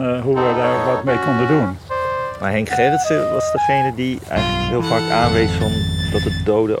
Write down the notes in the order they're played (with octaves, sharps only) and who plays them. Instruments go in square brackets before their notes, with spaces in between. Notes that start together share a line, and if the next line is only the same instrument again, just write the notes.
[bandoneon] B3 D#4 A4 [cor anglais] C4
[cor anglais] C#5
[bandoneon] C#4 [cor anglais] F#4
[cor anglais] C5 [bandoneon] D5
[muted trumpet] F#5
D#5
G#5
[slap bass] B1 G2 [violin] F4
[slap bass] E3 [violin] A4 F#5
[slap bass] G#1 F2
[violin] A6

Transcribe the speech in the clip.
eh, hoe we daar wat mee konden doen. Maar Henk Gerritsen was degene die eigenlijk heel vaak aanwees van dat het doden